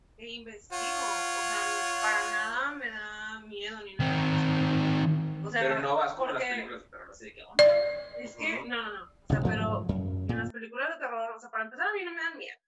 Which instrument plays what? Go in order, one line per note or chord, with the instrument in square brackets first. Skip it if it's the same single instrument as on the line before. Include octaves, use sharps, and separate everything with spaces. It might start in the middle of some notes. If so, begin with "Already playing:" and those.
[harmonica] F4 C#5 F#5
[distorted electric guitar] D#3 C4
[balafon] D5
[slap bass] A1 D2 C3
G#2 F3 F#3 A3
F#2
A#2